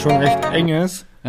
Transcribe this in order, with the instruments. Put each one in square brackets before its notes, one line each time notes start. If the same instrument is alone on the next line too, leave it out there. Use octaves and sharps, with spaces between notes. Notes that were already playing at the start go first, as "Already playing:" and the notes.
Already playing: [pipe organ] F#2 C#3 F#3 A3 C#4
[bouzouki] A#3
A#3
D#4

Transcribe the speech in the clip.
schon recht eng ist,